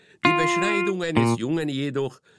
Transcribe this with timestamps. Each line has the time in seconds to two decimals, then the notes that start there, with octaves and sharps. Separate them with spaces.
0.25 F4
1.17 A#2